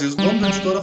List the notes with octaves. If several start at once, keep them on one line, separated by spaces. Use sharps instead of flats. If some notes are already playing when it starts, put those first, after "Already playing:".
G3
G3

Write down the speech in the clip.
vezes, o dono da editora